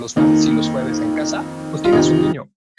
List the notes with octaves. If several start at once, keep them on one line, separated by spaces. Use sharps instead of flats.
F2 D#3 A#3 D#4
F4
F2 C3 D#3 D#4